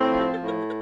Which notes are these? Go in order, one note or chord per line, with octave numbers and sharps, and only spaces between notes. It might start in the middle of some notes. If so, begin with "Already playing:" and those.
Already playing: A2 C4
F3
A2